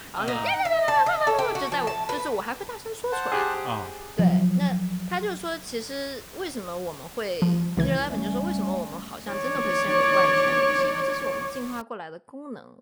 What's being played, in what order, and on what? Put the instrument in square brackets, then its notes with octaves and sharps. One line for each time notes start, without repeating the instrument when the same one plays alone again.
[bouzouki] D#4
E5
A5
D#5
A4
G4
F#4
F3
A5
B4
[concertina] C5 F#5 A5
[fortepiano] G4 G#4
[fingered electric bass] F3 F#3
[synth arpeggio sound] F3
C#2 E3 G#6
[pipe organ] G3 A3 C#4
[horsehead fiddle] C#5 D5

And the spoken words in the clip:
然后就就在我，就是我还会大声说出来。对，那他就说：‘其实为什么我们会？’Peter Levin 就说：‘为什么我们好像真的会陷入怪圈？是因为这是我们进化过来的功能。